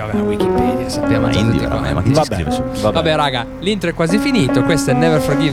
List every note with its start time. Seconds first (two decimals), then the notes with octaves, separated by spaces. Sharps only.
0.13 G#3
0.40 F#3
0.55 B3
0.66 C4
0.93 D4
1.03 C#4
1.14 C4
1.24 C#4
2.46 B3
2.51 C4
4.09 C#4
4.49 C#4
4.89 B3
5.15 C4
5.31 C#4